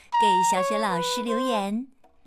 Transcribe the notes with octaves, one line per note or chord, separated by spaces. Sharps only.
A#5
C#5
B4
C5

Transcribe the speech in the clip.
给小雪老师留言，